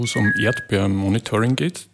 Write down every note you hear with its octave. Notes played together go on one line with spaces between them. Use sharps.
C#7
A#6
G#6